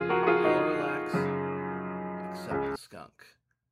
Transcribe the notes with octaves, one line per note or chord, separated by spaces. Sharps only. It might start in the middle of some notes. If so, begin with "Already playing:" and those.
Already playing: F2 C#3 F4 G#4
F#4 A#4
F#4
F4 G#4
D#4 F#4
F#2 C#3
C#2 C#3